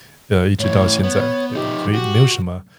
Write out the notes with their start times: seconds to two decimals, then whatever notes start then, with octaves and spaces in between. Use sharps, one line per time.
0.60 A2 E3 C#5
1.03 B3 C#5
1.55 F3 D#4 G4
1.94 F#4